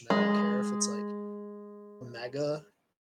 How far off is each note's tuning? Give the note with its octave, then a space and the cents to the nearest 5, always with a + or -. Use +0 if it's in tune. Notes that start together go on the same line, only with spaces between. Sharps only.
G#3 -10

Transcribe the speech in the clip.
and I don't care if it's like a mega